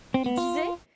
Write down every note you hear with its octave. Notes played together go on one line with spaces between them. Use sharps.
C4
B3
F4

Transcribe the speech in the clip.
Il disait